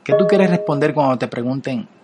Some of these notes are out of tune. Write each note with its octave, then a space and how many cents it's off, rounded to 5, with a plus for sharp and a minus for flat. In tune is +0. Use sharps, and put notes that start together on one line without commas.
G#4 +0 D#5 +0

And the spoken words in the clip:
¿Qué tú quieres responder cuando te pregunten